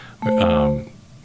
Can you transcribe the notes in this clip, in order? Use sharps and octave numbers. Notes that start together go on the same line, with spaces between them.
A3 C5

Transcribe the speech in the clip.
um,